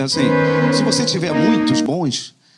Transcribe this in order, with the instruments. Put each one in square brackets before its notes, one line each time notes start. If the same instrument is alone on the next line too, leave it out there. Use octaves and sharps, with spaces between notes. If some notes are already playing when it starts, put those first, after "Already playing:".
[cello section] D#3 B3 C#4 B4 C5
A#3 D#4